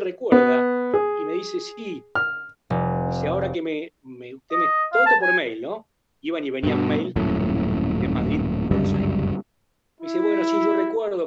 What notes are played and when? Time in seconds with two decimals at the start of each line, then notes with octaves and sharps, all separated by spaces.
0.32 B3
0.94 G#4
2.15 F6
2.70 F1
4.52 D#5
4.93 F5
5.06 A5
5.22 G#5
6.63 G2 B2
7.16 D#1 F#2 A2
8.71 G1 C#2 F#2 G3
10.01 E4